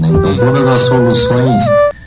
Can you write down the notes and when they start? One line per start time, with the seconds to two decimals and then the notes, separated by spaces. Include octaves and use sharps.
0.08 G4
0.36 B4
1.47 F5
1.66 D5